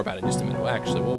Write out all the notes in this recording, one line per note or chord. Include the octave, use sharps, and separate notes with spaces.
C#2 B2 F#3 B4
C#5
C#2 B2 F#3 B4